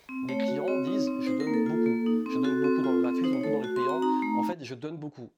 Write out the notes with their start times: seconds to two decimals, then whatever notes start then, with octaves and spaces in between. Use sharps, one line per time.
0.09 C4
0.29 A3 C#5
0.48 F#4
0.68 C4
0.87 D#4
1.07 C4
1.26 D#4 C5
1.40 A#4
1.47 A#3
1.54 A4
1.66 F4
1.86 A#3
2.06 D#4
2.26 C4
2.45 F#4 A4
2.64 C4
2.84 F4
3.04 C4
3.24 D#4 C5
3.33 C#5
3.44 A3 A4
3.64 F#4
3.76 C6
3.82 C4
3.89 A#5
4.02 D#4 A#5
4.22 A3